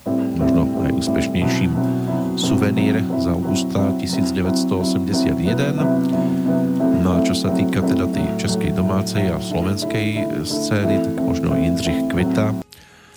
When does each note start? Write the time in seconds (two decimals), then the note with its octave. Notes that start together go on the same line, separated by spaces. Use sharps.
0.06 A2 G3 C4 E4
0.40 A2 G3 C4 E4
0.74 A2 G3 C4 E4
1.07 A2 G3 C4 E4
1.41 B2 F#3 C4 E4
1.75 B2 F#3 C4 E4
2.08 B2 F#3 C4 E4
2.42 B2 F#3 C4 E4
2.76 F#3 C4 E4
3.09 F#3 C4 E4
3.43 F#3 C4 E4
3.76 F#3 C4 E4
4.09 F#3 C4 E4
4.44 F#3 C4 E4
4.78 F#3 C4 E4
5.12 F#3 C4 E4
5.45 C3 F#3 B3 E4
5.78 C3 F#3 B3 E4
6.12 C3 F#3 B3 E4
6.46 C3 F#3 B3 E4
6.80 F#3 A3 C4 E4
7.12 F#3 A3 C4 E4
7.46 F#3 A3 C4 E4
7.80 F#3 A3 C4 E4
8.13 A2 F#3 A3
8.47 A2 F#3 A3
8.81 A2 F#3 A3
9.14 A2 F#3 A3
9.49 D3 A3 E4
9.82 D3 A3 E4
10.15 D3 A3 E4
10.50 D3 A3 E4
10.83 E3 A3 C4 E4
11.17 E3 A3 C4 E4
11.50 E3 A3 C4 E4
11.84 E3 A3 C4 E4
12.18 A2 F#3 C4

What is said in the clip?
Možno najúspešnejším suvenír z augusta 1981 No a čo sa týka teda tej českej domácej a slovenskej scény, tak možno Jindřich Kvita, e,